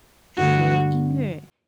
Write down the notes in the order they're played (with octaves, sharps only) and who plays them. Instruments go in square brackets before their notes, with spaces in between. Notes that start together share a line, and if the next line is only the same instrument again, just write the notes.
[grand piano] G2 D3 A3 [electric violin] F#4